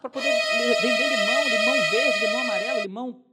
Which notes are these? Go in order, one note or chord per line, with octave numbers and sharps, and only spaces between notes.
D#5 E5